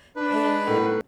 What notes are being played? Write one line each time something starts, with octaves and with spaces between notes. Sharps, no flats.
D4 B4
A2 D#3 B3